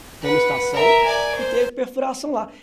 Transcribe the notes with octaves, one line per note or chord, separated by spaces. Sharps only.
B4 F#5
A#4 E5
D5 G#5
C5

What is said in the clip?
tem uma estação, e teve perfuração lá.